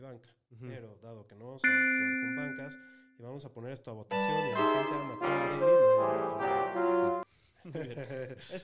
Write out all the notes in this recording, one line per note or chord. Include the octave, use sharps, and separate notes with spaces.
C4 F#6 A6 C7 D7
G3 B4 A5
D#4 G4 G#4 E5 C6 G6
D#2 C#3 G3 F4
C5
A2 E3 G3 G4 G#4
C2 A#2 F#3 G4
F#3 F4